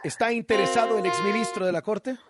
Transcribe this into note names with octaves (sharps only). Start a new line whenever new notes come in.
C4 F#4 A#4 F5
F4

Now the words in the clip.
¿Está interesado el exministro de la Corte?